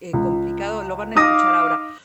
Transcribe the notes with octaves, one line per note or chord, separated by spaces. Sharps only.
C#2
D#4 F5 D6 D#6 A#6